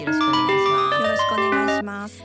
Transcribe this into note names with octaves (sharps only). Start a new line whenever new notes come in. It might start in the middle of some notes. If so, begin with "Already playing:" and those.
D#4
D6
B5
G4
D6
D#6
D5
D#5
C6
G4
C#4
D#5